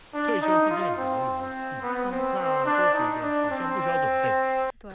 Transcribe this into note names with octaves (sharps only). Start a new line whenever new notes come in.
D4
D#4
F4
C4
C4
B3
C4
C4
D4
D#4
D4
C4